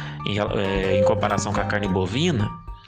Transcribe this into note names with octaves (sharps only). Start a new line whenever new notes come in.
D#3 C#4 D#4
C4 C5
G#3 C#4
G#2 C4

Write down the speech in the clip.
em, é, em comparação com a carne bovina,